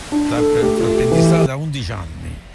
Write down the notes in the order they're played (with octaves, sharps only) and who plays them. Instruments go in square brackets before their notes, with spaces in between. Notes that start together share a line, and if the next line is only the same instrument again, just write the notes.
[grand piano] D4
[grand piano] D4 [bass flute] A4
[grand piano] A3 [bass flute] G4
[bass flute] F4
[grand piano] A3
[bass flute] G4
[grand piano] E3